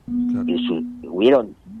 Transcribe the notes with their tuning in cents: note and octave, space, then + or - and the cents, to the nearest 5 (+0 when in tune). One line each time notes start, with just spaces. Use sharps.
B3 -20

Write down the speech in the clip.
Y hubieron